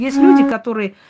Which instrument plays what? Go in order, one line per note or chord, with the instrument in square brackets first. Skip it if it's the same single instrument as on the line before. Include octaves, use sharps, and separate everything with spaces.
[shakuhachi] C#4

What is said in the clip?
Есть люди, которые